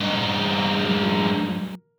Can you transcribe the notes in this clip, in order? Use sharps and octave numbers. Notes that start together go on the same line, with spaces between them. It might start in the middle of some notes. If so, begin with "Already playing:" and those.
G2 D#4